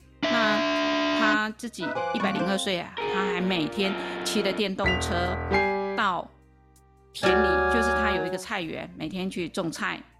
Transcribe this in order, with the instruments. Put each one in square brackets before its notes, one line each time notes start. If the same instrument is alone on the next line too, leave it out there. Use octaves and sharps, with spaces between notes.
[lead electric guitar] D4 E5
[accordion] D#4 B4 E5
[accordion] F3 D6 F#6 [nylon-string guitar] B4 C5 G#5
[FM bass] G3 [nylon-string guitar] C4 F5 [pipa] C#6
[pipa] A4 C5
[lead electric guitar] G#4 A#4
A#2
F#2 F4
[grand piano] E1 B6 F7
G3 G4 G#5 C7
[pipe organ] D2 D6 F6 [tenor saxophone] F#3 [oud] G3 F#4 [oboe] G#5